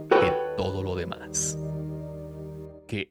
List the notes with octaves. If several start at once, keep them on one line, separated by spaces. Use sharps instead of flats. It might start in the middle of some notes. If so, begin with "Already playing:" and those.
F#4 A4 B4 C#5 G5